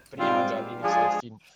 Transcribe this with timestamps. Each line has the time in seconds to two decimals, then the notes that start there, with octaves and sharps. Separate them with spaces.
0.15 G#2 G3 C4 F4
0.82 F3 G#3 D4 F4 G#4